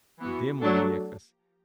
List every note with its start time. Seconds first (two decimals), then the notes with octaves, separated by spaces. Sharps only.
0.19 E3 B3 F#4
0.61 F#3 A3 D4 A4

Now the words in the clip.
demoníacas